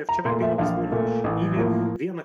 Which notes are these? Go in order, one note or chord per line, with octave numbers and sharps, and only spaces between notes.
A#5
A#2 A3 C6
E5
A#1 F5
A#2 A3
A1
A2 F3 A#3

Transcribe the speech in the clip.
я вчера пил обезболивающее, или вена